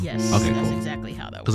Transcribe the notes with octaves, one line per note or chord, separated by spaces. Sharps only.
A2 F4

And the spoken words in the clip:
Yes. Okay, that's cool. exactly how that was.